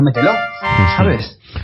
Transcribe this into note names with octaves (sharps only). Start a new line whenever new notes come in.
D5 F5
G3 A#5 C6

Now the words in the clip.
mételo, ¿sabes?